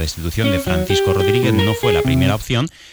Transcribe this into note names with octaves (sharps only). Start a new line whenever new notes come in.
C#4
F#3
G4
G4
A2
A#4
G#4
C3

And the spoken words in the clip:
destitución de Francisco Rodríguez no fue la primera opción